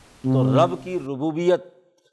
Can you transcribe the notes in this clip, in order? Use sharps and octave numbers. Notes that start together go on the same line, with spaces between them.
C3